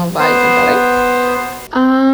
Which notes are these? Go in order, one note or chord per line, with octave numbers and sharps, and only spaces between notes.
B3 C5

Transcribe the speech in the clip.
i tak dalej. A